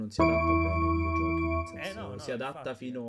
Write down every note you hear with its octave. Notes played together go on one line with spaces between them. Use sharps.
E2 E4 C#6 D7